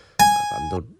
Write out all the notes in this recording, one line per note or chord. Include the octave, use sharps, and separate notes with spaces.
G#5